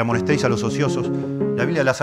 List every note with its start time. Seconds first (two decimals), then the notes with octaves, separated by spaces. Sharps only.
0.12 F#2
0.30 G#3
0.48 G#3
0.67 C#3
0.86 F3
1.04 C#3
1.23 C#3
1.40 G#3
1.60 F3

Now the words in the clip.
amonestéis a los ociosos. La Biblia de las